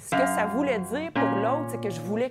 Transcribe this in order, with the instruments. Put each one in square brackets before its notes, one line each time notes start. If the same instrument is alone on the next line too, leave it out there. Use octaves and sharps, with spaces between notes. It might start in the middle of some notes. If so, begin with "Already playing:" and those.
[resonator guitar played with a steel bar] F#2 F5
A#2 C#4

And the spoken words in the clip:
ce que ça voulait dire pour l'autre, c'est que je voulais